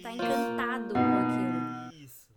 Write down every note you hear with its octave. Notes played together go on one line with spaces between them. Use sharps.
A#3 F4 C#5
B2 D#4 F#5